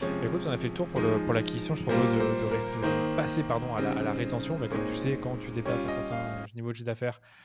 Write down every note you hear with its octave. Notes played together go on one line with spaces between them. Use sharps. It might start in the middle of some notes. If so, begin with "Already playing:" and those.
C3 F3 G#3 C#4 C#5
F3 G#3 D#4
A#2 G3 A#3 F4 C5
C5
A#4
D#3 A#3 D#4 C5
C#3 G3 C4 D#4
A#2 G#3 C4 D#4 C#5
G3 C#4 F4 C#5
D#5
F5